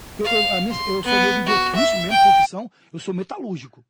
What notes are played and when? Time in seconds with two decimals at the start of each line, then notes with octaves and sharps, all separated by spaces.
0.24 F5
0.71 C6
1.04 B3
1.46 F#4
1.75 E5
2.10 G5